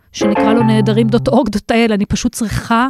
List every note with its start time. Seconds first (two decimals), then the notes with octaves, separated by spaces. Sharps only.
0.21 E4 G#4 C5 C#5
0.35 C#4 A4 C5 F5 G#5 A5
0.60 C3 A5